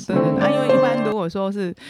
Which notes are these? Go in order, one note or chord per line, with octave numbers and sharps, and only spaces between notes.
D3 A3 C4
D5
C5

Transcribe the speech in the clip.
对对对，啊，因为 一般如果说是